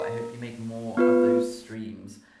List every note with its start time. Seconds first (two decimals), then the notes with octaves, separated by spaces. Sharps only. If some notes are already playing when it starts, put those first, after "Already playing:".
Already playing: A#4
0.97 B3 F4 B4